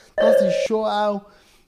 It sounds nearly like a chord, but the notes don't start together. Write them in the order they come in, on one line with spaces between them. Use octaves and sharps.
D#5 C#5 C5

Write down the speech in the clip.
Das ist schon auch